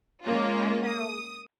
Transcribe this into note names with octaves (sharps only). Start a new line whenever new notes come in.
G#3 A#3 C#4 F4
D#6